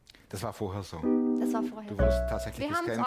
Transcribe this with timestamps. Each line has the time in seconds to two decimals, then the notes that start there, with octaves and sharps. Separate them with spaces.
1.03 B3 D#4 G4
1.99 B1 C#5 E5 F#6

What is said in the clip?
Das war vorher so. Das war vorher. Du so. wurdest tatsächlich Wir haben uns gescannt?